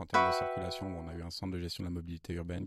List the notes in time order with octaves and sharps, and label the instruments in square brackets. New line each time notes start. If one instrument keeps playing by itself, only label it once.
[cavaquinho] F#4 B4 E5 G5